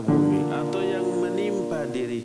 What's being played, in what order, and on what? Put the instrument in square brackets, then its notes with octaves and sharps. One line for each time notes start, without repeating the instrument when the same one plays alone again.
[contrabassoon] A#2 [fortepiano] D3